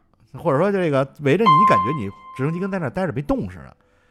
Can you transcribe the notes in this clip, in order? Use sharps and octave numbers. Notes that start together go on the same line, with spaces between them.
C6